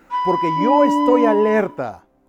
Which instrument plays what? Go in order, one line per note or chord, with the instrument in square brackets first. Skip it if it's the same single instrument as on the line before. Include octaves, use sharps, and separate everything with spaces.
[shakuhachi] B5
[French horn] D4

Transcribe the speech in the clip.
porque yo estoy alerta